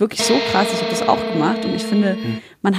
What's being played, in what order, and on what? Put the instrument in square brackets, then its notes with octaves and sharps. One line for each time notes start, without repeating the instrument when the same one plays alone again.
[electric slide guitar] A3 A#4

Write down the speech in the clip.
wirklich so krass. Ich habe das auch gemacht und ich finde, man